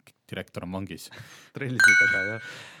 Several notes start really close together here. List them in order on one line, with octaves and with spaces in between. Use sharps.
G6 F#6 C#7